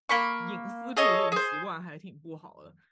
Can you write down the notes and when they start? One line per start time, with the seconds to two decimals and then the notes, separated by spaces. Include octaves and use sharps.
0.09 A#3 B5 C#6
0.97 G#4 A4 C#5 D#5
1.32 G#4 C5